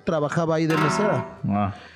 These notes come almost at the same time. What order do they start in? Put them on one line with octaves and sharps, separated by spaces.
F#3 G#2 G3 E2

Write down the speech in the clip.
trabajaba ahí de mesera. Ah.